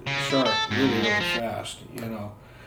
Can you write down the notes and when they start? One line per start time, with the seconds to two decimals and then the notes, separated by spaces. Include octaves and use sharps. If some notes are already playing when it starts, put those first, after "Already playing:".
0.07 C#3
0.30 E4
0.46 A4
0.71 G#2
1.03 G#3
1.21 F3